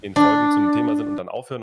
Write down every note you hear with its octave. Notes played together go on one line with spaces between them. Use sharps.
D4